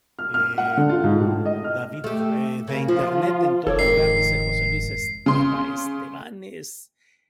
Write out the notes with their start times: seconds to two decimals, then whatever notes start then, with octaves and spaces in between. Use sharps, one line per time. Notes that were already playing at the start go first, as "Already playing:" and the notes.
0.19 F6
0.34 F6
0.58 F#5
0.77 D3
0.89 F4
1.04 G#2
1.21 A2
1.46 D#5
1.64 F6
2.04 A3 G4
2.67 C#3 A#3 C#4
2.88 F3 F4
3.67 F1 A4 C#5 D5
3.79 F2 G#2 D#3 C7
5.26 C#3 C6